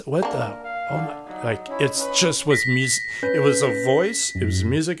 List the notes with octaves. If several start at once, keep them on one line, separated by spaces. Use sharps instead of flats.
A#3 D4 A#4
F5
D3
F#3 D#4
C#4 E4
C#4 B4
A#6 B6
C#4 B4 G6
F#2